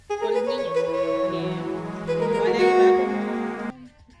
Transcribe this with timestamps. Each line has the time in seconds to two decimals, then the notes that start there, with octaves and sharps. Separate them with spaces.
0.10 G#4
0.22 A#4
0.35 B4
0.47 C#5
0.59 E3 C#5
0.76 B4
0.93 C#5
1.09 F#3
1.59 G#3
2.08 A#3 B4
2.21 A#4
2.34 A#4
2.47 F#4
2.59 F#4